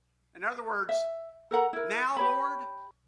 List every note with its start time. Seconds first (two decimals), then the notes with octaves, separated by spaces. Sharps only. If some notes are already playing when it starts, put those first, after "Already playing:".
0.89 E5
1.51 A4 A#4 F#5 A#5
1.73 E4 A#4
2.16 G4 C#5 B5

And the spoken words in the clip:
In other words, now, Lord,